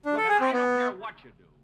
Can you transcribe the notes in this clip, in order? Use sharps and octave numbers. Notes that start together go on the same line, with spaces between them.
D4
A4
G#4
C4
B3